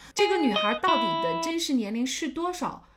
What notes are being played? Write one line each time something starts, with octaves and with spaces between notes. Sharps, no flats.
G#4
D#5
E4